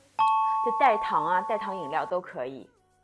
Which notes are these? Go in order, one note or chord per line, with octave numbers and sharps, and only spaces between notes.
A5 C#6